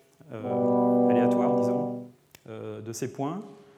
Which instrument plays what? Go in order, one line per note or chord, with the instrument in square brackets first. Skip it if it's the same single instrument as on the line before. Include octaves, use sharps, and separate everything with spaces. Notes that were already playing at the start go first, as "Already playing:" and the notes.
[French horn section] B2 G3 B3